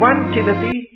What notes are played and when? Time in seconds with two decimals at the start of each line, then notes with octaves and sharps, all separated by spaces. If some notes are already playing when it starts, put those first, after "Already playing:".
Already playing: G2 F3 C4 D#4
0.21 F4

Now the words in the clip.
1 Timothy